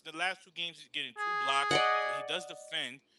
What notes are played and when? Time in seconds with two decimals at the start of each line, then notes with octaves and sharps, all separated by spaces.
1.18 G#4
1.71 D5 D#5 F#5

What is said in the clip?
The last two games, he's getting two blocks. So he does defend.